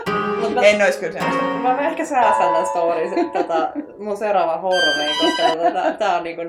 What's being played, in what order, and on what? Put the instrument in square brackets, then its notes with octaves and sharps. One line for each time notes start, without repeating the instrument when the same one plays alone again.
[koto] G#3 G4
B3 C#4 F#4 A#4 C5
[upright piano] C#5 A5 B5
[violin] G6
B5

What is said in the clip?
Mut mä, En olisi kyllä sitä. mä, mä ehkä säästän tämän story tota, mun seuraava horroriin, koska tota, tää, on niin,